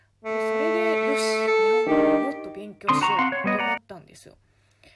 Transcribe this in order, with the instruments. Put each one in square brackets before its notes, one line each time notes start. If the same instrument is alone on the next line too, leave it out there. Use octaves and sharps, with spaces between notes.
[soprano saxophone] A3
A4
[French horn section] D#3 D4 [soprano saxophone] G4
[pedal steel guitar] D3 C4 C6 D#6
F#4 A#5 C#6
C4 F5 F#5 C6
C#5
G3 B3 D#5
D5 F#5 A#5